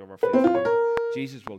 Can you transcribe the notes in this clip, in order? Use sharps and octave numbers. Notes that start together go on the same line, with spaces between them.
B4
C4
F4
C#5
A#4